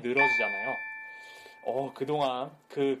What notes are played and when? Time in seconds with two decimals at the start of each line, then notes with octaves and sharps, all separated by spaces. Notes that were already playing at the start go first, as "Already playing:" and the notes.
0.17 A5 A6 D7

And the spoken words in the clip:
늘어지잖아요. 어, 그동안 그